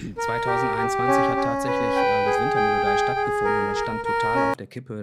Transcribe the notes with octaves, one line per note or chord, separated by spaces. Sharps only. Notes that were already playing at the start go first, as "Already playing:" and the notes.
A#4
G4
G4
C#4
C#4
B4
G5
G#4
G5
G#4
G#4
A#4
A#4
A#4
C#4